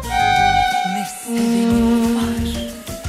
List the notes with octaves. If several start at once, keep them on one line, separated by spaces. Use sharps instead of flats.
F#5 G5
A#3